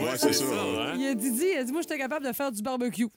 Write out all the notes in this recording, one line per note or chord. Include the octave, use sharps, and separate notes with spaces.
D4 F4 A4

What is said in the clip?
Ouais, c'est ça. hein? Il a dit, dit, il a dit, moi, j'étais capable de faire du barbecue.